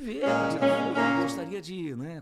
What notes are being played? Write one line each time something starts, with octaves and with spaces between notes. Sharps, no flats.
A#2 G#3 C#4
A#2 G#3 C#4
A#2 A#3 C#4